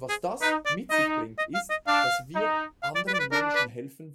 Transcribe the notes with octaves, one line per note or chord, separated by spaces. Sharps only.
G#4
D#4 B4
D5
D#4 D#5
D#5
F5
D#5
D4 F5
D#4
F5
D5
B4
D5
B4
D4 A#4
B4